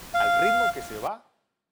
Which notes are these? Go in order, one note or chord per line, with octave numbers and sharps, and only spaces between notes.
F5